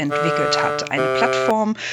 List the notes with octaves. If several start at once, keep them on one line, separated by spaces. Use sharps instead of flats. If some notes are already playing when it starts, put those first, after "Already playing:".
D3
C3